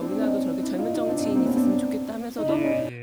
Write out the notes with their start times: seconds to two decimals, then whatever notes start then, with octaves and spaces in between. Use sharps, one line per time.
0.01 C4 D4
0.11 C4 D4
0.21 C#4 D#4
0.62 D4 E4
0.78 D#4 F4
0.93 D#4 F4
1.09 C4 D4
1.16 D#4
1.24 C4 D4
1.35 A#3 C4
1.45 B3 C#4
1.55 C4 D4
2.38 D#4
2.48 D4 E4
2.64 C#4 D#4